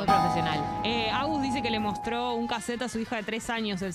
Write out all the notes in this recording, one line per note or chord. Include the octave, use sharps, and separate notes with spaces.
A1 G2 E3 B3 D#4 G5 G#5 D#6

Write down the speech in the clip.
muy profesional. Eh, Agus dice que le mostró un cassette a su hija de tres años el